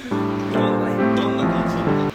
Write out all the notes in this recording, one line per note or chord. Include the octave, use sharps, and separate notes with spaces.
A2 G3 D4
A#2 G3 D4 A4 C5
A2 A3 C4 G4
A1 A2 F3 A3
D3 G3